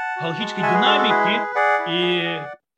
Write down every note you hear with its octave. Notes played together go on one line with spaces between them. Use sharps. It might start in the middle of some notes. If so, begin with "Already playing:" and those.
Already playing: F#5 A5
F#4
G#3
F#4 E5 G#5
G#4 B4
G#3 A4
A4
E4 G#4 B4
G#4
G#4 D5 F#5
E4
G#4
G#4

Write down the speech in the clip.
галактической динамики, и